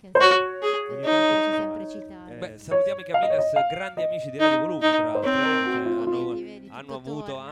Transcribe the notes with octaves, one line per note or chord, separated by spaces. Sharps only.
C5
F#4 C#5
G#4
D#4
C#5
F5
D#5
C#5
D#5
F5
D#5
D#4
D#4
C5
C4 C#5
A#4
F#4
F4
F4